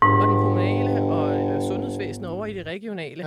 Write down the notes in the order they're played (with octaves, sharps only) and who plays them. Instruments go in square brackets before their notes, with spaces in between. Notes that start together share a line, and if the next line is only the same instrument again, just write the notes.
[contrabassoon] G1 [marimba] G#2